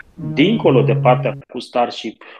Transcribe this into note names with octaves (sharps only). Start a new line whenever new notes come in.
D#3
C#3